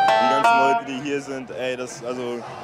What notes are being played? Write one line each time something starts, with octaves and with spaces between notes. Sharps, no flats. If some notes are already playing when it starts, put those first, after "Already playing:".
Already playing: G5
A3
A#3